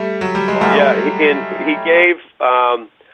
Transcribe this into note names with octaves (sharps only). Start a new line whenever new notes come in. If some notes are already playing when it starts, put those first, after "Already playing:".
Already playing: G3 A3
F#3
G3
G#3
G3 A3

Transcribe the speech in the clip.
Wow. Yeah, he, and he gave um,